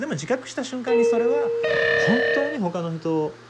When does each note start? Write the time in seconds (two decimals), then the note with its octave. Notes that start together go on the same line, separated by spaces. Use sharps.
0.88 A#4
1.64 D5 D#5